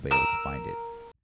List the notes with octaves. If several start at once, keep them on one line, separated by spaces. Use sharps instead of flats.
A#4 E6